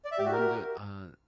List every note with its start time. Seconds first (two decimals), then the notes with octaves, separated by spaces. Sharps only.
0.05 D5
0.12 E5
0.18 G4
0.25 F#4
0.32 A#4